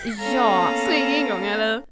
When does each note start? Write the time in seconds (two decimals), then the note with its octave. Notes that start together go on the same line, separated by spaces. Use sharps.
0.18 A#3 B3 C#4 A4 F5 A#5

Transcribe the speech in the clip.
Ja, snygg ingång eller hur?